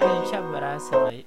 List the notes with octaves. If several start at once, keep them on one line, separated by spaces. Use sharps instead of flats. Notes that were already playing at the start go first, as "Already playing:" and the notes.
B3 D#4 F#4 C5
A3 C4 D#4 C5